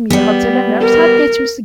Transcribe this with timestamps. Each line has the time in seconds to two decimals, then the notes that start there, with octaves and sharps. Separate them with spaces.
0.10 G3 B3
0.81 A#4